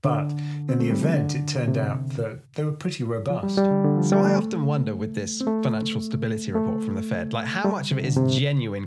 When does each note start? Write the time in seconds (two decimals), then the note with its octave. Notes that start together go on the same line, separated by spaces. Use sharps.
0.05 D3
0.69 C4
0.80 A3
0.91 G3
1.01 F3
1.14 D3
1.68 C3
3.30 F3
3.43 G3
3.57 G3
3.71 D3
3.84 D3
3.97 F3
4.12 G3
4.25 A3
5.41 C4
5.47 A3
6.55 A3
7.64 G3
7.91 C3
8.04 D3
8.16 C3